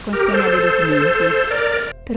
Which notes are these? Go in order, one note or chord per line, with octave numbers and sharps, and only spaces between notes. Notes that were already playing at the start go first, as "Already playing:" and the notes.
G4 A#4
A#4
A4 C5
A4 C5
A#4 D5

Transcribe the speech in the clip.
consegna dei documenti. Per